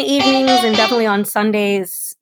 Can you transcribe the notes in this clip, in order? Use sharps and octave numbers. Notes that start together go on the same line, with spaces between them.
G4
F#4
G4